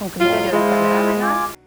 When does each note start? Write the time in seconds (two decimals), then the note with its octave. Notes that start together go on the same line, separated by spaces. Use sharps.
0.20 F2 A2 F#3 F4
0.52 G#3 E4 F4 C5
1.22 F4 G#5 D6